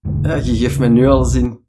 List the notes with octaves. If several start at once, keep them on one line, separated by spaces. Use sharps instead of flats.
E1 D2 G#2
D#1 A1
C#3
F1 B1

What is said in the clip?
Ja, je geeft me nu al zin.